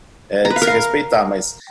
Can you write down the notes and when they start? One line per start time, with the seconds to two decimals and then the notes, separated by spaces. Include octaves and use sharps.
0.45 A#5
0.50 B4
0.56 F5
0.62 A#4
0.67 F5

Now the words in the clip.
é, de se respeitar. Mas